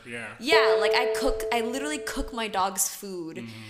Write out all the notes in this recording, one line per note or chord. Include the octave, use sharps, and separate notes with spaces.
A4 E5